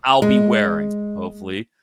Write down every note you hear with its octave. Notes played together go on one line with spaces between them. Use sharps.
G#3